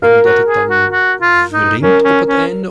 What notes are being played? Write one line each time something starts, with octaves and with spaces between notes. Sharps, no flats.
A#4 F5
F#4
G#4
F#4
F#4
F4
D#4
C#4 A#4
C#4
C#4